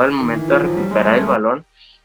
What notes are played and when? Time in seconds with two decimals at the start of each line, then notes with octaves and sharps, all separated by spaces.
0.20 D#3
0.34 E3
0.48 F3
0.63 F#3
0.77 G3
0.91 G#3
1.05 A3
1.19 A#3